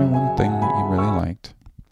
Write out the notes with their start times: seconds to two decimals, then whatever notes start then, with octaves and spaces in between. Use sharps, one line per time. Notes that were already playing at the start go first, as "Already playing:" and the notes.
Already playing: F#2 C#3 F#3 C#5 E5
0.14 E5 G#5
0.37 F#5 A5
0.62 F#2 C#3 F#3 G#5 B5
0.98 C#6 E6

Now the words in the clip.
me one thing that you really liked.